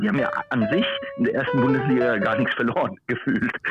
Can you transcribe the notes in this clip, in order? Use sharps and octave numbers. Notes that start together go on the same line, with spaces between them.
D5
E5
C#5
B4
B4
A4
G4
A4
E5
C#5
C#5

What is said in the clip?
Die haben ja an sich in der ersten Bundesliga gar nichts verloren, gefühlt.